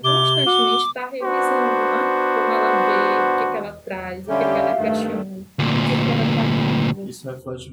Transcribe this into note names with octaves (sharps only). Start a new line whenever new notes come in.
C3 D6 G7
F#4 D6
B3 D4 F#4 C5
D3 G3 C#4 G4 E5 F5
G2 D#3 A3
D2 A#2